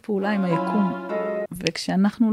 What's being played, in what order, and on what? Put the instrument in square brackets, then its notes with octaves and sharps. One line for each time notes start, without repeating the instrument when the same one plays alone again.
[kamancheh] C#4 F4
[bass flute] F#3 [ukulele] E4 C#5 B5
[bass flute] G#3 [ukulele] F#4 A4 F5 [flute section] D#5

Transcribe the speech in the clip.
פעולה עם היקום. וכשאנחנו